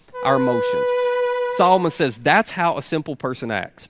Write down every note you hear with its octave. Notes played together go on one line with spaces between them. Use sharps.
B4